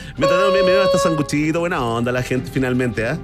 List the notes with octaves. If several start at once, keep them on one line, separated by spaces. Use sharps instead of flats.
C#5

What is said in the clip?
me trataron bien, me dieron hasta sanguchito, buena onda la gente finalmente, ¿ah?